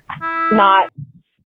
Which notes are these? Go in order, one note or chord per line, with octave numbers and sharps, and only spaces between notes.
E4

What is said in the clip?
not